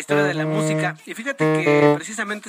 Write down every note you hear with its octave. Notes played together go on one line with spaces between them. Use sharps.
D3
D#3
D#3
D3
D3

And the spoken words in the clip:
historia de la música. Y fíjate que precisamente